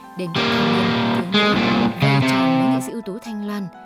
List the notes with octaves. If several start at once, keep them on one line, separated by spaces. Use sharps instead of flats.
G3 A#3
G#3
C2 A#2
C#3
C3